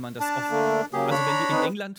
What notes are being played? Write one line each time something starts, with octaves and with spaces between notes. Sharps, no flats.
D4 A5
D3 A3 A#3
C#3 F#3 A#3 G4 G#4
D4 C#5 B5
A#5
C4 D#4 B4